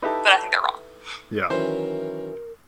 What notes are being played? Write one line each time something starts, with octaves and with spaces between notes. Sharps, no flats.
D#4 E4 G4 A4 B4
D#3 E3 F#3 C#4 A#4 C5